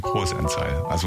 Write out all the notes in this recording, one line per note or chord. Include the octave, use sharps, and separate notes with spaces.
F#4 C#5 G5 C#6
B4 E5 B5 D6
A5